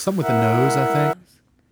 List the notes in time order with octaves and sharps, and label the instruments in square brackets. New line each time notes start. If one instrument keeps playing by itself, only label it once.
[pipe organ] E4 A#4 E5 F#5